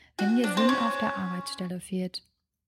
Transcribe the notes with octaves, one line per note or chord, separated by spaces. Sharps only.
F#4
D4
C4
C#4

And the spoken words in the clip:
Wenn dir Sinn auf der Arbeitsstelle fehlt,